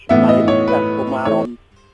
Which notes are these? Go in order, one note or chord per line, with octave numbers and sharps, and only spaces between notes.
A2 E3 B3 E5
D#5
C#5
B4
E3 A3 C#5